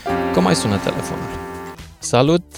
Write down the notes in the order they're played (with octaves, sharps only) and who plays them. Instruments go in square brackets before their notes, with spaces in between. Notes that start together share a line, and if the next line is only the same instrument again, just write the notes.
[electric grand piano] F2 C#4 G4 F5